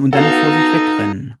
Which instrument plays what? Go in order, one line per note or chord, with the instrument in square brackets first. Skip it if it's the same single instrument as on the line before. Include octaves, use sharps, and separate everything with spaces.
[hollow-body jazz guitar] B3 F#4 F#5 [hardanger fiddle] D#4 A#5 [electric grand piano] A4 F5